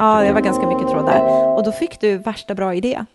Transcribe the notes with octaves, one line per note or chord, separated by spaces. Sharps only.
D#2 C4
E5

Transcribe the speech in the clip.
Ja, det var ganska mycket trådar. Och då fick du värsta bra idé.